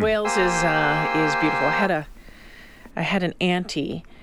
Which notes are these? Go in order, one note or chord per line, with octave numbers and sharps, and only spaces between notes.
A#3 G4 C5 G#5 C6 E6